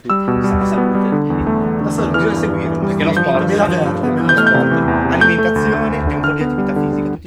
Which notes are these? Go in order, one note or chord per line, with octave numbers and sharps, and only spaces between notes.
G3 E6
B2
G3
G3
B3
G3
D3
E2
A3
E2
D3
E2
E3 F6
G2
G2
E3
G3
G2
F3 G6
G2
G2
F3
G2
B3
E3
G6
A3 F6
G6
C3
E3
E2
C3
A3 G6
A3
D2
D3
D2
D3
D3 F6
B3
G3
D3
D3